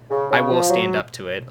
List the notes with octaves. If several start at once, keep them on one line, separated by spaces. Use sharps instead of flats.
C#3
C#3
F3
F#3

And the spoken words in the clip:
I will stand up to it.